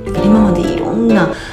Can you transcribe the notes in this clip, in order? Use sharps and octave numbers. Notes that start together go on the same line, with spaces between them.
D3 F3 A#3 D4
A3 C#4 E4 G4